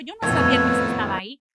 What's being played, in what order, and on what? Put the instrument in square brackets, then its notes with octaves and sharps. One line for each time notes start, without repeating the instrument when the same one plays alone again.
[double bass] F2 B3 [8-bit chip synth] A2 D#3 F3 [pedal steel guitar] A4 C#5